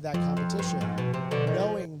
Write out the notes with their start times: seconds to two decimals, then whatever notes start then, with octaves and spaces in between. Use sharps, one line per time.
0.14 F2 F3
0.37 F2
0.59 G2
0.81 G#2
0.98 B2
1.14 C3
1.31 B2 D3
1.47 D#3
1.60 F3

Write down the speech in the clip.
that competition, knowing